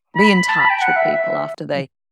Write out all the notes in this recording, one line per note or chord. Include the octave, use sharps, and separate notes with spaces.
B5
A5
B5
G5
F#5
E5
E5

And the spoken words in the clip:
be in touch with people after they mm.